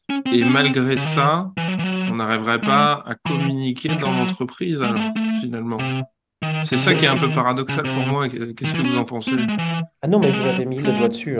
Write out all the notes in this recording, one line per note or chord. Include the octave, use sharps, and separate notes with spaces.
C#4
C4
C4
C#4
C4
C#3
D#3
E3
F#3
E3
F#3
G#3
E3
E3
F#3
G#3
G#3
A3
A3
C3
D#3
C3
C#3
D#3
E3
E3
D#3
C#3
C3
D#3
E3
C#4
C4
A3
G#3
E3
F#3
G#3
F#3
G#3